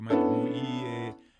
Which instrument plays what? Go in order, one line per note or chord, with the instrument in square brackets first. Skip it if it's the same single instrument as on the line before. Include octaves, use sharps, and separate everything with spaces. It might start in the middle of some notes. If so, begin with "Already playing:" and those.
[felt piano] B3 C#4 D4 E4 A4 C#5